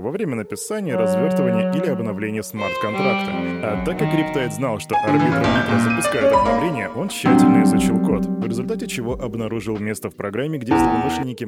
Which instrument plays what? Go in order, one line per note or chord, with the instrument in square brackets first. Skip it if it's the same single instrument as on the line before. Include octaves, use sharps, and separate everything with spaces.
[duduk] F#3
[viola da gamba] C5
G3
F2
F#2
D#3
[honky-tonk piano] G#5
D3
E3
C#3
F#1
G6
A#2
D#7
D5
C#4
B5
A#3
[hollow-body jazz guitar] F#3 G3 C4 D4
[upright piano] E2